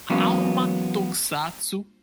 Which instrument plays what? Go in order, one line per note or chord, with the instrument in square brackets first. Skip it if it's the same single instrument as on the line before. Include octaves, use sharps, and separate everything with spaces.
[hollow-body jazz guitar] E3 F#3 G#3 A#3 B3 C#4